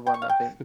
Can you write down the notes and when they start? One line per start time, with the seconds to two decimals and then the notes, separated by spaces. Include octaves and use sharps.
0.07 G5
0.14 C#6
0.22 F5
0.29 G5